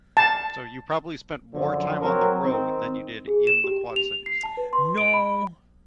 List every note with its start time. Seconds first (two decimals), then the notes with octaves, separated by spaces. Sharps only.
0.17 A5
1.54 F#2 D3 F3
2.02 F#3 C4 A#4
2.42 D#3 C4
3.28 G#4
3.47 E7
3.64 G4
3.96 F7
4.26 C7
4.43 A5
4.57 B4
4.73 C6
4.98 D7
5.14 B5